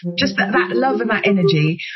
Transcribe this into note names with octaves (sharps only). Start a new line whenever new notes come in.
F3
G3
G3
F4
F4
G#4
G4
G4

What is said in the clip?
Just that, that love and that energy